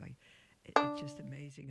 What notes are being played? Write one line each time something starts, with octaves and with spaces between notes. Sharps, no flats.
D4